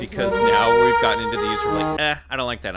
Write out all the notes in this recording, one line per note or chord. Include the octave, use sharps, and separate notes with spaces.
G3
A#4
G#4
D#3